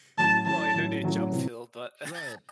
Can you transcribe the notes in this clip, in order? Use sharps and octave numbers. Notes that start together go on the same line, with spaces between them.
A2 F#3 C#4 E4 A5
A2 F#3 C#4 E4 A5
A2 F#3 C#4 E4
A2 F#3 C#4 E4
C3 E3